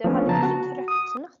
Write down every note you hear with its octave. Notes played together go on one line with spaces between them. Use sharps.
F3 A3 B3 C#4 D4
C#3 B3 A5 A#5
F#4
D#6